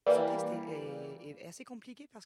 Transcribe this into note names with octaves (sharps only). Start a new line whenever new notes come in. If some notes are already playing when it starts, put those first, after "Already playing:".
E3 G3 A#3